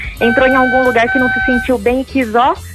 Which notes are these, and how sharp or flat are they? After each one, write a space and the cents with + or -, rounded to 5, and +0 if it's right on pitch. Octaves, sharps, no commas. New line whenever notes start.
G5 -45
G5 -35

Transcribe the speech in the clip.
Entrou em algum lugar que não se sentiu bem e quis, ó,